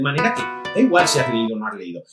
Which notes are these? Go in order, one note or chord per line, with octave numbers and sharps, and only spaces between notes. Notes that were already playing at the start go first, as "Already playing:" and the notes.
B3
F4 F#4
D5
A#3 D#4 E4 A4
E4 E5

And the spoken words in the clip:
manera que Da igual si has leído o no has leído.